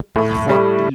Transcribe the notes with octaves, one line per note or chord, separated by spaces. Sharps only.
A2
G3